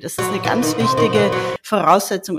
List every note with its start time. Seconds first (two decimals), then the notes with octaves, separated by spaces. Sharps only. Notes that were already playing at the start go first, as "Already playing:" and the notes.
0.19 F#3
0.45 E3
0.62 D#3
0.80 C3
0.97 D#3
1.15 E3
1.32 F#3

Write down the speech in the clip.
Das ist eine ganz wichtige Voraussetzung.